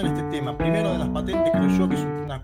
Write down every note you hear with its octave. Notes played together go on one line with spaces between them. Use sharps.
D3
E3
B1
E4
F#2
D3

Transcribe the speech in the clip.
en este tema. Primero de las patentes, creo yo, que es una